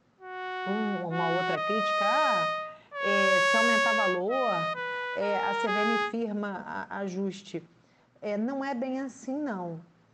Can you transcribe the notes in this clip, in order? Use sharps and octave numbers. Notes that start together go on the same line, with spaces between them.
F#4
F#4
D#5
C#5
D#5
B4
A#4
G#4